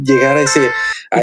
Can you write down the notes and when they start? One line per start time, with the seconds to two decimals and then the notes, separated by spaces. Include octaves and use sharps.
0.09 C5
0.46 A4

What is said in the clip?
llegar a ese, a